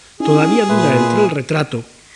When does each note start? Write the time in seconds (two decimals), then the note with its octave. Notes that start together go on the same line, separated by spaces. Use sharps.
0.20 C#4 D#4 E4 G#4
0.69 A#2 B4 E5 C6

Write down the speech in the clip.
todavía duda entre el retrato